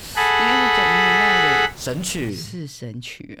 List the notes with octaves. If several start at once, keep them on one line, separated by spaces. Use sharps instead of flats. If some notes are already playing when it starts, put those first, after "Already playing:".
G#4 A4 F#5 B5